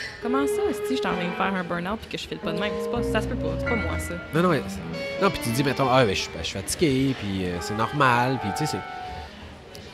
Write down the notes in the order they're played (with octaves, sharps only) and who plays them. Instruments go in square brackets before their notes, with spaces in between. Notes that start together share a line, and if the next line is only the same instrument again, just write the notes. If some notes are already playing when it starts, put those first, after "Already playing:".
[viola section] G#4
F#3 A3 A#3 F#4 B4 G5
[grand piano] G#3 [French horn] A#4
[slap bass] B1 C4
[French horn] C#5
[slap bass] E2 [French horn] D#4 [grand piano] F6 B6 C#7
[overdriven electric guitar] G3
E2
C#5
E4
D4
A3
G4
[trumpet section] G4 G#4
D#4 E4 G5 G#5
A4 F#5 G5